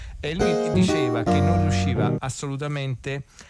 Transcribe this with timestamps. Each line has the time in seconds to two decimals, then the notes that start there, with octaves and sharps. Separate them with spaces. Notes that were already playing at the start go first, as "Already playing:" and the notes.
0.40 G#3 A#3 G#4 C5 F#5
0.74 A2 C3 F#3
0.88 D#4 F#4 G4
1.27 F#2 A#3 D4 F4
1.96 B2 D#3 G3